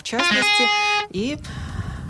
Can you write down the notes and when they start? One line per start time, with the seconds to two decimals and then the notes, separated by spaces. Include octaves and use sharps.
0.20 F4
0.31 G#3
0.42 G#4